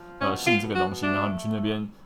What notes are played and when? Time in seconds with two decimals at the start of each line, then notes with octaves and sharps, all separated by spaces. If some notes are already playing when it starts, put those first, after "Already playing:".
Already playing: F3
0.20 B2 C#4
0.47 F4
0.61 B2
0.75 F#4
1.01 A3 D4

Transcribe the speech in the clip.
呃性这个东西，然后你去那边